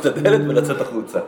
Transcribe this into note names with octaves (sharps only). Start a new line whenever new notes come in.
D3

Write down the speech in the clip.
את הדלת ולצאת החוצה.